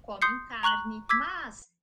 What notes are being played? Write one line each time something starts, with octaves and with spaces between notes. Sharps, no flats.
C6 D#6 G6 C7 C#7
A#5 C#6 F#6 F#7 G7
D6 E6 G#6 B6